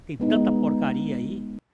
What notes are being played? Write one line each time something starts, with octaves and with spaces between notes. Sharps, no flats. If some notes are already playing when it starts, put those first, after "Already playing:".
G#3 B3 D#4